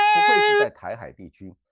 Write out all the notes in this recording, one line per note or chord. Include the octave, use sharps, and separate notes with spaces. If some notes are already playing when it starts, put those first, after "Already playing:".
Already playing: G#4